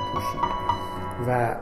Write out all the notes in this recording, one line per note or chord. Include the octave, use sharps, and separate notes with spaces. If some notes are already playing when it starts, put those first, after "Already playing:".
Already playing: G#1 B5
G#1 C#6
F#2 B5
G#1 B5
F#2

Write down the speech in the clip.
پوشید و